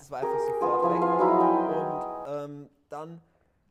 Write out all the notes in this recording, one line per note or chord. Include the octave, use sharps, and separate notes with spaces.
G#4 A#4 G5 D6
B3 F4 G#4
F3 E4 F5 G#5
B3 F4 F5
F#3 D#4 E4
D#4 G5 G#5